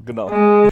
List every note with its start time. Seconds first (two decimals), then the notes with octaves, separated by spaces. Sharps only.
0.29 G#3